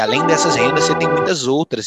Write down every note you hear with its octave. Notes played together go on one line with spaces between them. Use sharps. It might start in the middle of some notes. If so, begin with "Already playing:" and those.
A4
E2 E3 D4 G4
G4 B4
G4 B4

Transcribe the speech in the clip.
Além dessas rendas, você tem muitas outras.